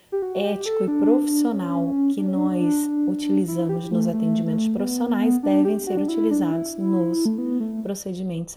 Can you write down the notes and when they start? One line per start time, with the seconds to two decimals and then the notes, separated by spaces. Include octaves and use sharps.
0.12 G4
0.22 F#4
0.44 G4
0.66 A4
0.88 D4
1.53 C#4
2.17 D4
2.28 C#4
2.37 D4
2.50 D4
3.48 E4
3.69 G4
3.91 A3
4.13 A3
4.46 A3
4.78 B3
5.43 D4
5.65 G4
5.87 F#4
5.97 D4
6.08 E4
6.31 D4
6.52 E4
7.25 A3
7.38 B3
7.60 A3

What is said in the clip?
ético e profissional que nós utilizamos nos atendimentos profissionais devem ser utilizados nos procedimentos